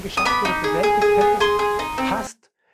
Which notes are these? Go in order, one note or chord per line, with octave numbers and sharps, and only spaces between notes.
D#6
B3 B5 D6
D#4
G#4
G#4
G#4
B3
G#4 C6 D#6
G#4
D#4
C4